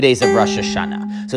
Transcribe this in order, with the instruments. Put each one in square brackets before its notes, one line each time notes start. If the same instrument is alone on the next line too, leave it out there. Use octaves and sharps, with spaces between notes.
[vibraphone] G#3 [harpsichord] G4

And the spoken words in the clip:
days of Rosh Hashanah. So